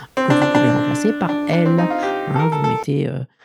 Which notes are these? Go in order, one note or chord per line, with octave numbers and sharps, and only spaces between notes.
C4
D4
D4
D4
D4
D4
C4
D#4
F4
G4
A4
A#4
A4
A4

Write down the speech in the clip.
que vous pouvez remplacer par elles. Hein. Vous mettez, euh,